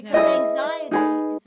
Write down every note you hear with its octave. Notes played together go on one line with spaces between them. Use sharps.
E4 G#4 B4 D#5
D#4 G#4 B4